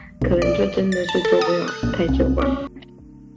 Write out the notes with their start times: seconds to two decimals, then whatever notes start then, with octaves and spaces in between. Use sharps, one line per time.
0.22 B1
0.42 D5
0.92 A6
1.09 A5
1.25 A4
1.41 D#6
1.68 F#6
1.83 A#1
2.09 C2
2.42 C#4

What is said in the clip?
可能就真的是做不了太久吧。